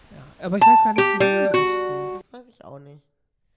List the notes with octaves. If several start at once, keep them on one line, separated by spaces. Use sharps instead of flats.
A5
G4
G3
F#4